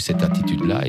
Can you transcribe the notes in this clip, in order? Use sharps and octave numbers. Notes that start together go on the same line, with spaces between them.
F3
G3
F3
G3
D4
E4